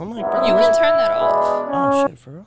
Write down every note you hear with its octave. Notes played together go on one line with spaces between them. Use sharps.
G#1 G#2 G#3 B3 E4
E2 B2 G#3 B3 D4
C#4